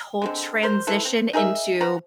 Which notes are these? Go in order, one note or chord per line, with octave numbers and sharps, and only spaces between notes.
D3 G#3 C4
A#4 C5
E4 A4 B4
C4
D#4 G#4 A#4 E5
B4 C#5 F#5 A#5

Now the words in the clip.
whole transition into